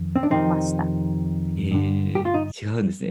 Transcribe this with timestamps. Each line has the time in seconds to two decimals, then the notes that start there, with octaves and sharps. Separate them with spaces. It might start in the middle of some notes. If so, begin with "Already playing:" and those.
Already playing: F2 D#3
0.16 C4
0.23 D4
0.30 F2 C3 D#3 C4 D#4
1.71 G2 D3
2.15 G4
2.25 F4
2.34 D#4